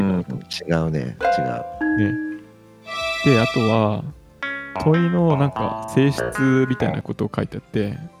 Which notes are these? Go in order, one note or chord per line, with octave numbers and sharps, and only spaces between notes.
B4 C5 F5
D#4 G#6
E5 D6
C#4
F#2
C4
F#2
A2
A#1
G#3
D#2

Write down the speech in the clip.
うん違うね。違う。ね。で、あとは問いのなんか性質みたいなことを書いてあって、